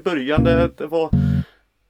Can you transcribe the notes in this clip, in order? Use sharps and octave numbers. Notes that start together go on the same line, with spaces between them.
C#2 B2 A#3 C#4
E2 C#3 F#3 A#3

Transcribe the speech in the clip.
början det, det var